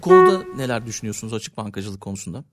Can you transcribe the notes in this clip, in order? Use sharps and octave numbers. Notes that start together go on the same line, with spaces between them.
F#4